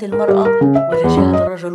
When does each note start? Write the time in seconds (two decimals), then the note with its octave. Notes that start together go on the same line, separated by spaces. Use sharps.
0.12 A#4
0.28 G3
0.45 A#4
0.61 C#3
0.75 E5
0.92 B4
1.04 E2
1.17 F#2
1.33 D#5